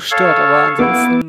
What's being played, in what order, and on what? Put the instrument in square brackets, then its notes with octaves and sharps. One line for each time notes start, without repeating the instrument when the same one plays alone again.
[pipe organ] A4 C#5 F5
[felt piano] B3 [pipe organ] E4 D6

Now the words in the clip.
stört. Aber ansonsten,